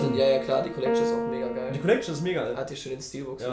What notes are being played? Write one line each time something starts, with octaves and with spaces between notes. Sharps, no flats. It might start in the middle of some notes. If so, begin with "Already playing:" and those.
Already playing: A#3
A#3